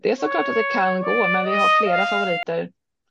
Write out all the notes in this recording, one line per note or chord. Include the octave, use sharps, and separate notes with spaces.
C#5
D5
D#5
F5